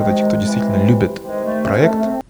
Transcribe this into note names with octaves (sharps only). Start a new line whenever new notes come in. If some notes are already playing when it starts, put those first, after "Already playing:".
Already playing: C3 D#3 G#3
C3 E3
C3 D#3 G#3
A3
C#4
C4
A3
C3 C4